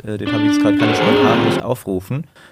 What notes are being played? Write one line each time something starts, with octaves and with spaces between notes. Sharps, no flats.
D4
F#4 A4 A#4 C5 F#5
G#4 D5 A5 A#5
D#3 E3 G3 A3 C4 F4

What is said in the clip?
Äh, den habe ich jetzt gerade, kann ich spontan ah. nicht aufrufen.